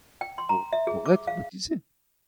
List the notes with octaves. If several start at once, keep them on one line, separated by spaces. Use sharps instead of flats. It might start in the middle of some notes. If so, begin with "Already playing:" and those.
G5
C6
A#5
E5
G#4
D6
F5